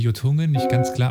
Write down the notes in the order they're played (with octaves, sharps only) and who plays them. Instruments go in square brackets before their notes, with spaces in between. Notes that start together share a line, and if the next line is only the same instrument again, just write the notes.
[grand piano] C4 F#4 [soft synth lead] F#5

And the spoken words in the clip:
Jurtungen nicht ganz klar